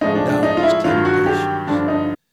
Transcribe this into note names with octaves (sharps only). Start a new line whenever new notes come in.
A2 F3 G#3 D#4
D4
D4
D#4
F4
E4
G2 D#3 F#3 F4
F#4
G4
G2 D3 F3 D4
D#4